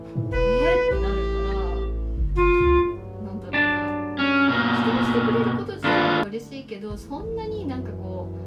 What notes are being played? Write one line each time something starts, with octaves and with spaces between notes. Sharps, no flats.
G#2
E1 B4
A1 G4
G1
F4
C#2
D4 A5
C#4
B2 A#3
D#2 D4 F4 A4 B4